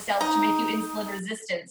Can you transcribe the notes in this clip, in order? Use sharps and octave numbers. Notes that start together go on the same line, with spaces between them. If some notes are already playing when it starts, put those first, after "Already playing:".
D#4